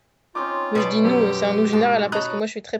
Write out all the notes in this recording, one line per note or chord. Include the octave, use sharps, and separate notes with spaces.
C4 C#4 D#4 F4 D6
B2 B3 D5
F#2 G4 A4
G#2 A5
D#4 C#5 A5 B5 F#6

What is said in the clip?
moi, je dis nous, c'est un nous général, hein, parce que moi je suis très